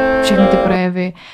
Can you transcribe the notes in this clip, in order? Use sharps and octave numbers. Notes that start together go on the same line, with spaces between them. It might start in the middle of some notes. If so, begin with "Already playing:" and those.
Already playing: A2 A3 C4
A2 G3 A#3 C4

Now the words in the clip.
všechny ty projevy